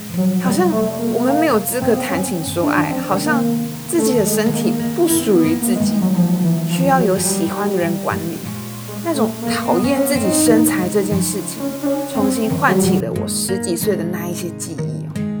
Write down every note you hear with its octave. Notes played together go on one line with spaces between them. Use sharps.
F#3
G3
A3
A#3
A#3
C4
B3
C4
C#4
D4
C4
A#3
A3
G#3
A#3
E4
B3
A#3
G#3
G#3
F#3
F3
E3
F3
F#3
G3
G#3
A3
A#3
B3
C#4
D#4
C#4
D4
C#4
C4
F#3
G3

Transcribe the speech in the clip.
好像我们没有资格谈情说爱，好像自己的身体不属于自己，需要有喜欢的人管理。那种讨厌自己身材这件事情，重新唤起了我十几岁的那一些记忆哦，